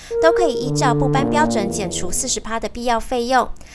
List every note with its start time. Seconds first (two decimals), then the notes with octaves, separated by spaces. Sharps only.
0.11 A#4
0.62 D3
1.16 A#2
1.59 E2